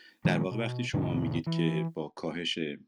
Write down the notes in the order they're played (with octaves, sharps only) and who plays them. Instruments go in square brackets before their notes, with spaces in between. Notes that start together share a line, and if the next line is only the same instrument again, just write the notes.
[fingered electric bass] A#2 D#3 F3 G#3
B2
F2 A2 C3 D#3
E3